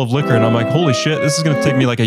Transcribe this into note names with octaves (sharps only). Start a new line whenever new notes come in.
E3 G3 C4 E5
D#5
C#5
F#3 A3 C4 C#5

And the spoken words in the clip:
of liquor, and I'm like, holy shit, this is going to take me like a